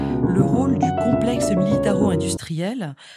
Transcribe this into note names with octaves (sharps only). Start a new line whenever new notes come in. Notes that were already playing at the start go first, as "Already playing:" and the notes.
Already playing: C#2
B2
C#2
C#3 E3
F#2
D3
F#2 F#5
D3 E5
C#2 E5
B2
D5
D2 E5
D3 C#5
C#2 C#5
B2 B4
F#2 A#4
E3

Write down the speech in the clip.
le rôle du complexe militaro-industriel,